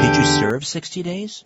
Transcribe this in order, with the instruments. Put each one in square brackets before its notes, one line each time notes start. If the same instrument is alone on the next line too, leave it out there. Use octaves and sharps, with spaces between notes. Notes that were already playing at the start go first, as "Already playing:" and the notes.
Already playing: [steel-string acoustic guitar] E2 D3 G4